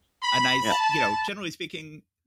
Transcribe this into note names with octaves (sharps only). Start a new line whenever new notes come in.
B5
A5